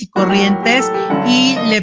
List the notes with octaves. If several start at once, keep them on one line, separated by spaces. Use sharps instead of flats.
A2 F#3 A#3 D#4 F#4
G4
F#4
G4
A4
G4
G2 D3 F#3 F#5
D#5